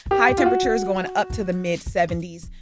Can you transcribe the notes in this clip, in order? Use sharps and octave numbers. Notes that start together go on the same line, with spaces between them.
G4
F4
F#4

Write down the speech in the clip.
High temperatures going up to the mid 70s.